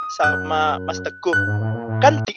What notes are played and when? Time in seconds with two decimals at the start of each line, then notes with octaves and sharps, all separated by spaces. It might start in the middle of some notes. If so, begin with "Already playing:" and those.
Already playing: D#6
0.24 F#2 F#6
1.33 G2 F#6
1.46 G#2
1.60 A2
1.74 A#2
1.87 A2